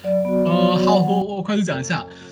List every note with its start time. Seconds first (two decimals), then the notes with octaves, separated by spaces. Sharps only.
0.04 F#3 D5
0.25 B3 F#4
0.47 F#3 C#5
0.67 B3 F#4
0.89 F#3 F#5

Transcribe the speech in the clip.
呃，好，我我快速讲一下，